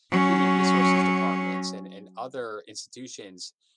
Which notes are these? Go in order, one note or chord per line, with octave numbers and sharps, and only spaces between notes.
F#3 C#4